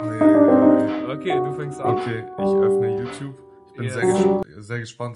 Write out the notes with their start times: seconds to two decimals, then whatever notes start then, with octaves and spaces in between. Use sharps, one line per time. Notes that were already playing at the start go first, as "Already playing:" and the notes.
Already playing: D#4
0.21 D#4
0.35 D4
0.48 C4
0.62 D#4
1.30 F#4
1.84 F#4
2.38 G3
4.02 F#3
4.10 G3
4.18 F#3
4.25 G3